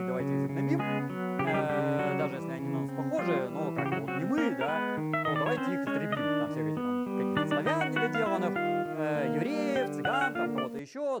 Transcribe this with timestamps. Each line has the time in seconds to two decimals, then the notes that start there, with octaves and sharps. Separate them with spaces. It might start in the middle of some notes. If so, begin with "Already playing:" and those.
Already playing: F#3
0.20 C#3
0.49 C#3
0.79 G#3 B3 G#4
1.10 F#3
1.39 C#3 G4
1.47 G#4
1.54 G3 G4
1.69 C#3 G3 G4
1.99 F#3 G3 F#4
2.29 E3
2.58 C#3
2.89 C4
3.18 F3 G3 F4
3.48 E3
3.78 C#3 F#4
3.86 G4
3.92 F#3 F#4
4.08 F#3 C4 F#4
4.38 A#3 C#4 A#4
4.61 A#4
4.68 G#3 B3 B4
4.97 D#3
5.13 E5
5.25 D#3 D#5
5.36 D5
5.46 C#5
5.57 C4 C#4 C5
5.87 G#3 C#4 C#5
6.12 D#5
6.17 D#3 D4 D5
6.47 D#3
6.77 B3
7.06 G3
7.37 D#3 D4 D5
7.51 D4 D5
7.66 D#3 D#4 D#5
7.81 F#4 F#5
7.96 B3 F#4 F#5
8.15 F5
8.26 G3 E4 E5
8.56 D#3 F4 F5
8.85 D#3
9.15 A#3
9.45 G3
9.75 D3 G4 G5
10.05 D3 F#5
10.13 F5
10.21 F#4 F#5
10.35 A#3 F4 F5
10.58 D5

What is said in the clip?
и давайте их загнобим– Э, даже если они на нас похожи, но как бы вот не мы, да, то давайте их истребим. Там всех этих там каких-то славян недоделанных, э, евреев, цыган, там кого-то еще,